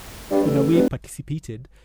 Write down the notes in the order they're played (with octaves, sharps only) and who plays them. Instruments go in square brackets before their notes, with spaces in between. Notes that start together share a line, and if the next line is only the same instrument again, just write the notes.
[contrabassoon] G2 [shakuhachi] D5
[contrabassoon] A1 [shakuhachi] A4
[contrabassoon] F1 [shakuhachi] B4